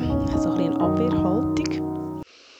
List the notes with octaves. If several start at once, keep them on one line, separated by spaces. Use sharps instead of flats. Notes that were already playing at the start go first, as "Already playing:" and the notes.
Already playing: E2 B2 D#4
C#4
D#4
C#4
F#2 D#3 D#4
D#4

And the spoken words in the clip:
so ein bisschen eine Abwehrhaltung.